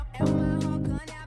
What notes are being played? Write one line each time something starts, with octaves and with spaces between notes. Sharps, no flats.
G2 D3 G3 C4 D#4